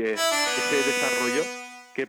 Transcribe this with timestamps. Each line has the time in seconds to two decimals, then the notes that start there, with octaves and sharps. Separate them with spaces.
0.16 E4
0.31 D4
0.46 B3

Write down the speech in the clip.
eh, ese desarrollo que